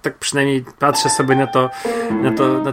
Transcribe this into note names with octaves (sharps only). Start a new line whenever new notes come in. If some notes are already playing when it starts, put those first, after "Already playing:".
A5
A6
G5
A#3
A2
D#4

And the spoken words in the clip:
tak przynajmniej patrzę sobie na to, na to, na